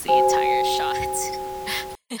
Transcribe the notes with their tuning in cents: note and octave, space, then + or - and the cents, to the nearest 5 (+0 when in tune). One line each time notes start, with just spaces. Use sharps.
F#4 +40 C5 +0 G#5 +0